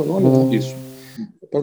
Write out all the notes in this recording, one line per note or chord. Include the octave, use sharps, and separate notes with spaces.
C3